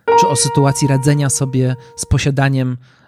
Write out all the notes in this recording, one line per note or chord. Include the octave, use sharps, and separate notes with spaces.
A#4 A#5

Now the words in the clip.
czy o sytuacji radzenia sobie z posiadaniem,